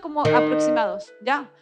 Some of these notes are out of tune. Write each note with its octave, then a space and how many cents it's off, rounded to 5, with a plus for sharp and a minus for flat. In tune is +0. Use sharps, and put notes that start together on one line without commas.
D#3 -25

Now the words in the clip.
como aproximados, ¿ya?